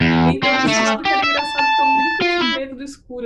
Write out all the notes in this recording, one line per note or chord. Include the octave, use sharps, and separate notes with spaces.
E2
C4
A3
G4
E5
A5
A5
F4
E4